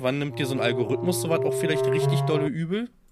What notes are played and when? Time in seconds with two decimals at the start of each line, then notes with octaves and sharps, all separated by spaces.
0.24 A#2
0.54 C3
0.83 A#2
1.27 C3
1.72 C3
2.01 C#3
2.31 C3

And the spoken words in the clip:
Wann nimmt dir so ein Algorithmus sowas auch vielleicht richtig dolle übel?